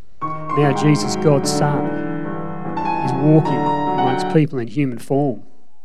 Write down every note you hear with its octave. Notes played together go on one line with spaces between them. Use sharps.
D#3 C#6
C6
G#2
G5
F#3
D3
E3
G2
E2
A5
G#5
F#3
D3 A#5
A#5
F#3
F#5
G5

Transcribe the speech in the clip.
Now, Jesus, God's Son, is walking amongst people in human form.